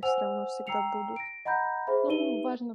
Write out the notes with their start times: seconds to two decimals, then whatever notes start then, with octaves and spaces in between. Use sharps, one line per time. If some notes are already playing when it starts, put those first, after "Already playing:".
0.03 C5 F#5 G#5 E6 F7
0.67 G5 A#5 E6 C7 C#7 F7
1.16 A#6 D7
1.45 D#5 F#5 A#5 B5 G6 A#6
1.87 G#4 C5 E5 B5
2.07 D#4 G4 B4 E5 D#7 G7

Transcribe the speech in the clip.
все равно всегда будут. Ну, важно